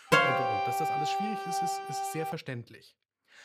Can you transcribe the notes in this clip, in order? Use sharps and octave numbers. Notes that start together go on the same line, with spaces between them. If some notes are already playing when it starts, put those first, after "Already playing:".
G4 C5 C#5 F5 G5